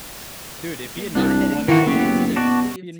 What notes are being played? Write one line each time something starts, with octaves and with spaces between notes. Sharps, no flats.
C2 D4
D#3 E3 F#4
F#1 F#3 B3 G4
B2 F#4 D5 A5